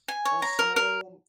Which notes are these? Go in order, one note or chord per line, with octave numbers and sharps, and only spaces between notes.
G#5
C#5
A#5
A#4
A#4